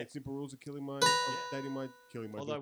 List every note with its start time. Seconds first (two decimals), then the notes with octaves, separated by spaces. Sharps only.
1.02 B4 A#5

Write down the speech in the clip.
eight simple rules of killing my of Yeah. dating my killing my Although daughter.